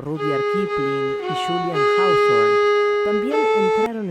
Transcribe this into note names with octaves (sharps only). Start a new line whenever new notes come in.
G#4
G#4
F#4
G#4
A4